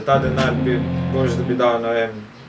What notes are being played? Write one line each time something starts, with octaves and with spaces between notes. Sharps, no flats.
F2 D3 A3
A#3
C4
F2 C3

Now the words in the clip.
Ta denar bi boljš, da bi dal, ne vem,